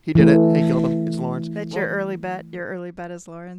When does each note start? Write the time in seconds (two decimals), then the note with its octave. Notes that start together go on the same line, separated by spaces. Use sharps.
0.15 E3 A3